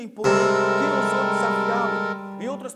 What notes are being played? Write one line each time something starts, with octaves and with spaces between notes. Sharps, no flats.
C3 G3 G#3 A4 A#4